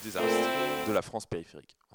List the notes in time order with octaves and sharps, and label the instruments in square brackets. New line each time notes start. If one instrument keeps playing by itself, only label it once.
[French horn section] A#2 A3 [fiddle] C4 E4
[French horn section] D2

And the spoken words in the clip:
désastre de la France périphérique.